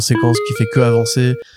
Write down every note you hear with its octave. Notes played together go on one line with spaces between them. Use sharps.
E4
G#4
A#4
A#4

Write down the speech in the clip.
séquence qui fait que avancer,